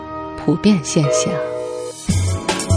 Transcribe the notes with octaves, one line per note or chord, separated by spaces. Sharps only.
F#4 A4 B4 D#5